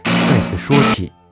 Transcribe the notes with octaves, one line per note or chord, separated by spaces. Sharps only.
A#2 F3 A#3 C#4 F#4
B2 F#3 A3